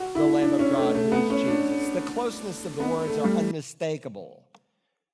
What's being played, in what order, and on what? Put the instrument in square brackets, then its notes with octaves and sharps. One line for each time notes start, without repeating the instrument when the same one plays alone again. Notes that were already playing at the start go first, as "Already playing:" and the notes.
Already playing: [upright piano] F#4
E4
D4
C#4
A3
A3
B3
C#4
D4
B3
A3
G3